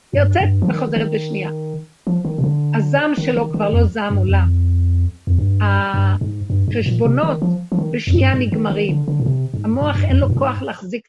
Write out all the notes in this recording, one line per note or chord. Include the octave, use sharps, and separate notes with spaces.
G2
G2
F3
D#3
D#3
F3
D#3
C3
D3
D#3
D#3
D#3
F2
G2
F2
F2
G2
G2
G#2
G2
G#2
A#2
C3
D#3
F3
F3
D#3
F2
G2
G#2
D#3
D#3
D3
D3
A#2
C3
G#2
G#2
G2
F2
G2
A#2
G#2